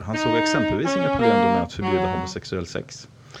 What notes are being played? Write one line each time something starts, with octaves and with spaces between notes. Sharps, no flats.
D#4
C#4
A#3
F#3